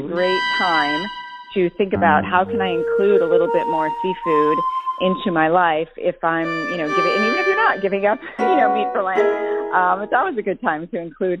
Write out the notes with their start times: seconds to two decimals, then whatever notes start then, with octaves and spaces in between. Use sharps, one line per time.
0.20 B5 G6
1.95 G2
2.46 A#4
3.46 A#5
4.25 C6
6.42 D5
6.86 G4 D5
8.39 C#4 F#4 B4
9.15 E4 G#4 A#4 D#5